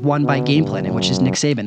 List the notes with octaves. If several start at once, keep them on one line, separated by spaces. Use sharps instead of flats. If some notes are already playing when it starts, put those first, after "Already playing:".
Already playing: F#4
D4
B2 D3
D3
G2 A#3
B2
F#2 F#3
F#3
B3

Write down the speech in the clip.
won by game planning, which is Nick Saban.